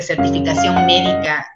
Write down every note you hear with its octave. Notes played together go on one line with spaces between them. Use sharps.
F#2 C#3 F#3 F5
F5
F#5
D#5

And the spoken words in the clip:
certificación médica